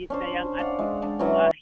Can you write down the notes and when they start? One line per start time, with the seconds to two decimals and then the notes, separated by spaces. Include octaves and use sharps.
0.10 C#4 D4 C5
0.59 D5 F5 F#5
0.79 G#3
1.02 D4
1.19 E3 F#3 C#4